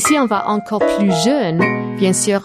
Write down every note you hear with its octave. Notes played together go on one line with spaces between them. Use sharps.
D#6 B6 C7 D7
F5
D4 E4 B4 C#5 D#5 E5
A#4 E5 F5 G#5
B2 G#3 C6 A#6 C#7 D7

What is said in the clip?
si on va encore plus jeune, bien sûr,